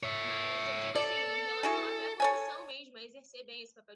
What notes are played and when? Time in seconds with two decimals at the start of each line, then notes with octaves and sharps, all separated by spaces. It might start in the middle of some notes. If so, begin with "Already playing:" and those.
0.03 C#5 E5
0.95 A4 D5
1.63 E4 F#4 G#4
2.20 A4 C#5 G#5